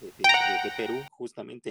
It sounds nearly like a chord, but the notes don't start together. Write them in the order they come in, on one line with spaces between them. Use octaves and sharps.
G5 A#5 F#5